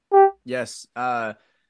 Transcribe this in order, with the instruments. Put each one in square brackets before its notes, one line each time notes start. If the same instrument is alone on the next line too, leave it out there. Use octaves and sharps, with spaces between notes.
[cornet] G4